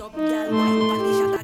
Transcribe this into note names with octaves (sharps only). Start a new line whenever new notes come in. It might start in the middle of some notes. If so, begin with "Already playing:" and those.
D#4
A3 C6
G4